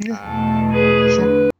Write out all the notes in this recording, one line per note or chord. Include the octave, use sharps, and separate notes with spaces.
E2 B2 A3 A4
G#4 B4
D3 B4